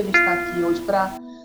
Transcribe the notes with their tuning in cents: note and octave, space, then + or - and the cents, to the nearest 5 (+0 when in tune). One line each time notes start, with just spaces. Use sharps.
F4 -15